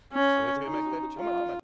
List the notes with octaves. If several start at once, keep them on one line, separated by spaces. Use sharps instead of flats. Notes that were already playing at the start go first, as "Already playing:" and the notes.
C#4
D#4
F4